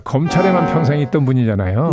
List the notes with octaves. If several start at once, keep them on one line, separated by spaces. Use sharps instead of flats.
F#1 F#2 F#3 C4 G4